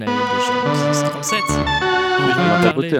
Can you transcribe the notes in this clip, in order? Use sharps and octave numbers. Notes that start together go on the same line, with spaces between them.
B3
D3
C#6
D2
A5
F#4
F3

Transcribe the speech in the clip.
là, Il est déjà 10h57. Oh, Mais j'ai envie on de pas parler- voté.